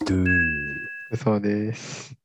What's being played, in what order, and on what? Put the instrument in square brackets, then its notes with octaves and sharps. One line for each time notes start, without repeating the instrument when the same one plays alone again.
[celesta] G#6 E7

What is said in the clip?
お。疲れ様です。